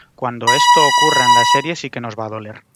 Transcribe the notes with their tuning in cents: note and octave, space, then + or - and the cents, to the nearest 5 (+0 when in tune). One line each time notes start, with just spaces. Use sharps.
B5 -25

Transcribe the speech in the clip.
cuando esto ocurra en la serie sí que nos va a doler.